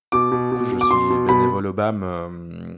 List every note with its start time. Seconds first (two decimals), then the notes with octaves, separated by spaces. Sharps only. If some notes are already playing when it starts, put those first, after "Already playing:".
0.12 B2 D6
0.31 B2
0.52 B2
0.72 B2
0.81 D6
0.90 B2 C6
1.10 B2
1.29 B2 B5